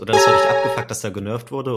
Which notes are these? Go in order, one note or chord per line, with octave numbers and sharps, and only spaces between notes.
G4 A4 C#5 G#5 A#5